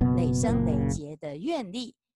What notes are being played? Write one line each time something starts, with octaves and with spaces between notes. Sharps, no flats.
F#1 B2 B3
F#1
B3
F#1 A#2 A#3
C#3